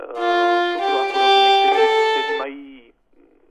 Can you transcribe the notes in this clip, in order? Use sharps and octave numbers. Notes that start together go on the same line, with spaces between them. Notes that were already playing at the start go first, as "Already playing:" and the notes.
F4
G4
G4
A4